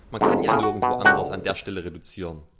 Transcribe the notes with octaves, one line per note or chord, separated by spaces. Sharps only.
G1 F2 G#2
A2 C#3
F#4
B2
C#2 D3 F#4 F#5 G5